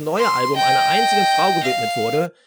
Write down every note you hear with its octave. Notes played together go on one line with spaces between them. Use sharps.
C6
D#5 G5
F5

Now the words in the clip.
neue Album einer einzigen Frau gewidmet wurde,